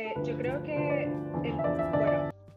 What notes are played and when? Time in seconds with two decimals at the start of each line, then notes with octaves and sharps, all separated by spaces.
0.05 A4
0.15 D2 D3 F3 B4
0.45 D2 D3 F3
0.75 D2 D3 F3 C5
0.90 D5
1.05 D2 D3 F3
1.34 E2 D3 F3
1.59 E5
1.64 E2 D3 F3 D5
1.79 E5
1.93 E2 D3 F3 D5
2.00 E5
2.07 D5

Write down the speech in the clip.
yo creo que el, bueno,